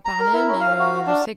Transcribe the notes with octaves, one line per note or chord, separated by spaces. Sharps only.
A#5
A#4
E4
C#4
F5
F#4
D4